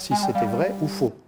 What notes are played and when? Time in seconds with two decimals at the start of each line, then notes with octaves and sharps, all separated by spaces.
0.11 G#3 G#5
0.23 G3 G5
0.35 G3 F5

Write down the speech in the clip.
si c'était vrai ou faux.